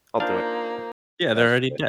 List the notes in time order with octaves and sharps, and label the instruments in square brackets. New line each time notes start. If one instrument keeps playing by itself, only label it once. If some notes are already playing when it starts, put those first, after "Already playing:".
[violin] A#3 [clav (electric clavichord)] D4 F5 [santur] D#4 F4 C5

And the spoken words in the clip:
I'll do it. Yeah, they're That's already fair.